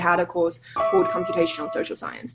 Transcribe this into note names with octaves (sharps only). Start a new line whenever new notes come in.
E5 C#6 D6